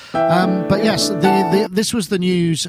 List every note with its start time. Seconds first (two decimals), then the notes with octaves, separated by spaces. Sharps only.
0.14 E3 E5 G5
0.42 A3 D4
0.70 E3
0.97 A3 D4
1.24 E3 F#5 A5
1.51 A3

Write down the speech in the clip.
Um, but yes, the, the this was the news.